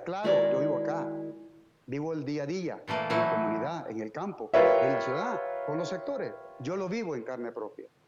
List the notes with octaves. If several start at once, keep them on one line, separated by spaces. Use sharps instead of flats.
D#3 G#3 E4 F#4 A#4 D5
A#2 E3 A3 A#3
E3 F#3 D#4 E4
F4 G4 A#4 B4 C#5 E5